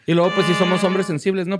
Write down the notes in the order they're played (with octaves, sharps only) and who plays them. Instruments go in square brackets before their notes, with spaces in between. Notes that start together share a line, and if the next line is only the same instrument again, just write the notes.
[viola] G#3 D5